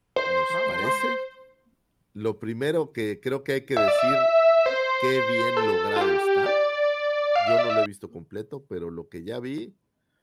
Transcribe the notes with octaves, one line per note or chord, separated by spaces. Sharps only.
C5
E5
D5
E5
C5
A4
F4
G4
D5
F5
E5
D5
E5